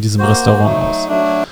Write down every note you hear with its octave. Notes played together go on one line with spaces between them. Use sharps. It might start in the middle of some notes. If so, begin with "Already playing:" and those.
A#3 F#4 C5
F#3 A3 D#4
F#3 A3 D4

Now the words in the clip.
diesem Restaurant aus.